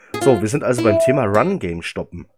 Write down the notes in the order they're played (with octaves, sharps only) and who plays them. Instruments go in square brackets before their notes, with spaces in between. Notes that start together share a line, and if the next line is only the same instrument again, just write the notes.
[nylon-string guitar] G#4
F4
E4
C4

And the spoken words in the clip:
So, wir sind also beim Thema Run-Game stoppen.